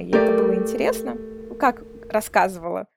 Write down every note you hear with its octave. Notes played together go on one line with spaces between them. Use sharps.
A3 G4 A#4 D5